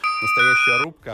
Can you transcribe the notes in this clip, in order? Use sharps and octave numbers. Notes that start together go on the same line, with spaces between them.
D#6 D7
D7
F#6 D7
D#7